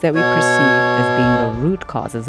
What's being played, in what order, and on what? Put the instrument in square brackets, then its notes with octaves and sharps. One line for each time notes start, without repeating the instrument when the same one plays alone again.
[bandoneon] B2 [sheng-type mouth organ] C#5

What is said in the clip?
that we perceive as being the root causes